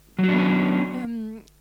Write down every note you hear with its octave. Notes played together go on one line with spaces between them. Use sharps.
F#3 B3 C#4 D4 F#4